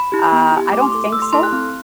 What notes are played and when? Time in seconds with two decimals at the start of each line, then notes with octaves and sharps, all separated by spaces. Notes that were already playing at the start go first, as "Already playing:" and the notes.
Already playing: B5
0.12 E4 G4
0.32 B3
0.52 E4 G4
0.72 A3 D6
0.82 C6
0.92 E4 A4 D6
1.12 A3 E6
1.22 C6
1.33 E4 A4 C6
1.43 F#6
1.53 C4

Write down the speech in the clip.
uh i don't think so